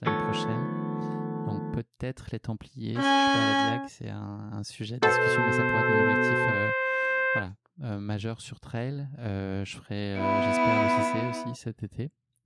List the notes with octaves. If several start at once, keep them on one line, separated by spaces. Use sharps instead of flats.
D#3 F3 A3 B3 A4 C#5
C#4 G#5
B2 A4 C5
B3 E4